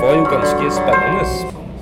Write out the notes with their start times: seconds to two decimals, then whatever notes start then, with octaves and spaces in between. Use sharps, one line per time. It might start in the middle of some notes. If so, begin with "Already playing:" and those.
Already playing: D3 C#5
0.08 F#3
0.25 G2
0.42 D3
0.59 G2
0.77 F#3
0.93 C5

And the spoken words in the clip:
var jo ganske spennende.